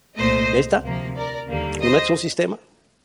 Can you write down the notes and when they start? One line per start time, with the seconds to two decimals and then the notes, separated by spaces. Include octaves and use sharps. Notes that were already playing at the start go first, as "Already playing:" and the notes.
0.17 C2 A#2 A3 C5 D#5
0.83 D2 C3 F3 A#3
1.16 A#4 D5
1.49 D#2 D3 G3 A#3
1.81 C5 D#5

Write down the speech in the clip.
Y ahí está. Lo metes un sistema.